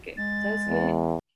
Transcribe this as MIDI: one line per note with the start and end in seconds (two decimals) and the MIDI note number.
0.17 1.12 56
0.17 0.88 93
0.68 1.17 40